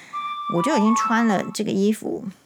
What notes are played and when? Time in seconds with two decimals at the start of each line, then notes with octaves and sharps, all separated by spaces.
0.13 D6
0.56 B5
0.70 A5
0.84 C#6
0.98 E6